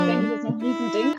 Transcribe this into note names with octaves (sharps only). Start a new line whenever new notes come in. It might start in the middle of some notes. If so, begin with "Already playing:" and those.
Already playing: D4
E4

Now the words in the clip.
mhm. denke ich ist noch ein Riesending